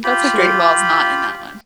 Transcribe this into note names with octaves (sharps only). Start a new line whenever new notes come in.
F4 G4 G5 B5